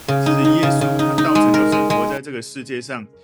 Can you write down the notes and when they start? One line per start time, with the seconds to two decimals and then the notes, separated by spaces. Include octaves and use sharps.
0.08 C#3
0.26 D#4
0.45 D#4
0.63 C#3
0.81 C#3
0.99 D#4
1.18 D#4
1.35 G#3
1.54 A#4
1.72 G#3
1.90 G#3